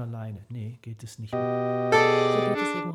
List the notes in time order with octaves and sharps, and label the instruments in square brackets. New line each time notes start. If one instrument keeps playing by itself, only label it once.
[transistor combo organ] B2 G4 D#5
[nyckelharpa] G#4 D5 [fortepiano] A4
[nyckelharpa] D4